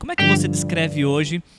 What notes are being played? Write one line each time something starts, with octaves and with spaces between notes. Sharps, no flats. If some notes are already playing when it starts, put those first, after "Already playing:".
G2 D3 F3 G4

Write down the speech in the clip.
Como é que você descreve hoje